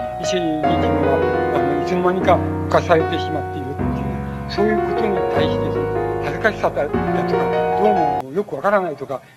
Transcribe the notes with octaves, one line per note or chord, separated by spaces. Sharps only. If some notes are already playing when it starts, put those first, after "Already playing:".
Already playing: B1 A#2 D#5 F#5
D#5 F#5
F2 D#3 G#3 B3 C#5 F5
A#4 C#5
G#4 B4
F#4
F4
F4
F#2 D#3 A#3
F#4
C#2 B2 F#3 B3
F4
F4
F#4
G#4
F#4 A#4
A#4 C#5
G#1 G#2 F#3 B3 A#4 C#5
F#4 A#4
F4 G#4
G#4
A#1 A#2 F3 F#4
F4
F#4
F#4 A#4
D#5 F#5
G#5
F#5
F5 G#5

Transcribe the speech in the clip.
意思に自分は、あの、いつの間にか犯されてしまっているっていうような、そういうことに対して、その、恥ずかしさだとか、どうもよくわからないとか、